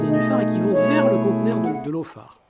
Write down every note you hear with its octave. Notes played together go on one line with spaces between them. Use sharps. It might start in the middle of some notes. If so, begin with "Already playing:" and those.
Already playing: B2 A3 D#4 G#4
D#5
B2 A3 E4 G#4 C#5
F#5